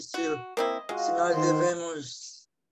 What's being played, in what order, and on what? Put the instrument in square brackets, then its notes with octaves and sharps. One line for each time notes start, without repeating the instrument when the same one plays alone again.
[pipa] F#4
[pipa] A#3 C4 E4 [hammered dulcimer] D#5
[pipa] G#3 [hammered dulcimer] F4 F#4
[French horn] D#3 [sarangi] C5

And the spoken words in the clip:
se, se nós devemos